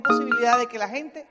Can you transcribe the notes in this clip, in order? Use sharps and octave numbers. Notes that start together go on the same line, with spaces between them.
F6
A#3 D#4 G#4 D#6
F6
D#6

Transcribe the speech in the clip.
posibilidad de que la gente